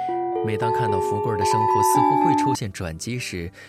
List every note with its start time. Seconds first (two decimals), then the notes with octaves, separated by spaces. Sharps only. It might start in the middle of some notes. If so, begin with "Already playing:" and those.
Already playing: F#5
0.09 F4
0.36 A4
0.62 F#4 A5
0.88 G#4
1.15 G#4
1.41 F#4 A5
1.51 B5
1.61 A5
1.68 F#4 B5
1.81 A5
1.95 D4 G#5
2.21 D4 A5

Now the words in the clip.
每当看到福贵儿的生活似乎会出现转机时，